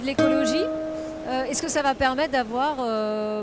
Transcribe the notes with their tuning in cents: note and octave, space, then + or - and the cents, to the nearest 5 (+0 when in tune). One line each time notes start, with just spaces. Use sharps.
D#4 +20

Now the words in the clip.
de l'écologie. Euh, est-ce que ça va permettre d'avoir euh,